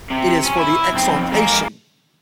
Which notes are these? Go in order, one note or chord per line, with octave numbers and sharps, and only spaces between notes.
C3
C#4
E4
B1 C4
F2
G#3 A#3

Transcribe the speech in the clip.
it is for the exaltation